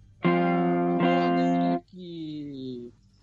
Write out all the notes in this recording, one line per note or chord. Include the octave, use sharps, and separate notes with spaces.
F3 C4 F4
F3 C4 F4